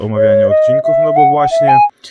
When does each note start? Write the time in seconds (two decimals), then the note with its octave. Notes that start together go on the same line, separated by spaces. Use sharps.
0.16 C#5
0.49 D#5
0.84 E5
1.16 F#5
1.51 E5
1.68 G#5